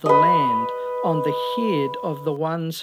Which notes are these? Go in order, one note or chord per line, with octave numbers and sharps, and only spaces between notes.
B4 D#5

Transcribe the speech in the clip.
the land, on the head of the ones